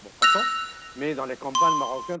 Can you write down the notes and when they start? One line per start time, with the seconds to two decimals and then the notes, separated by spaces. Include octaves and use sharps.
0.22 E6 F#6 A#6 F7
1.55 C6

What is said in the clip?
Bon, passons. Mais dans les campagnes marocaines,